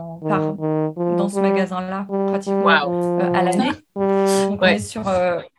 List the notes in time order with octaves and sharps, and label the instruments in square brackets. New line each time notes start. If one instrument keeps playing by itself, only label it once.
[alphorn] D#3
D#3
F3
G3
G3
G3
F3
G3